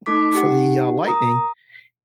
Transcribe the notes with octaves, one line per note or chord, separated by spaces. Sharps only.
A3 D#4 A4 D6 B6
D#4 G4 F#5
A#4 A#5 D#6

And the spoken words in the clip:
for the uh, Lightning.